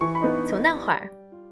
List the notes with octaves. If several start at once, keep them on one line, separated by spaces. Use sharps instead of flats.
E3 C#6
B5
B3 D#4